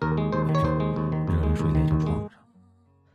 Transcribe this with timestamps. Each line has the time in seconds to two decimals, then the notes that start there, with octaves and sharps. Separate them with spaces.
0.02 D#2 A#4
0.17 G#3
0.32 D#2 C5
0.49 D#3
0.55 C#5
0.64 D#2 C5
0.80 G#3
0.96 D#2
1.12 D#3
1.27 D#2
1.43 G#3
1.59 D#2
1.75 D#3
1.91 D#2
2.06 G#3